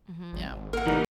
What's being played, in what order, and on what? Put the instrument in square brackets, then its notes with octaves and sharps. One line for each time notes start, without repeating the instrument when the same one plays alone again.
[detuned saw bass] G#1
[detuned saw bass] A#3 [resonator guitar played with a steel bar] A#4 F#5
[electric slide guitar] E3 G3 [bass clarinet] D#4